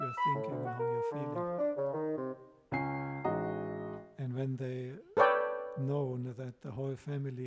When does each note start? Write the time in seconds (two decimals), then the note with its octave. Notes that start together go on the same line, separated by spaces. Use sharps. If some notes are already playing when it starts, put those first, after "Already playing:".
0.01 E6
0.18 B5
0.34 A2
0.50 D2
0.66 F#4
0.78 A#4
1.10 D3
1.35 F3
1.59 D4
1.77 C#3
1.93 D#3
2.17 C3
2.71 C#2 C#4 G#5 C7
3.24 A1 G#3 D#4 F#4 D#5 A#5
5.17 A4 B4 C#5 D5 G5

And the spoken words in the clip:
you're thinking and how you're feeling. And when they know that the whole family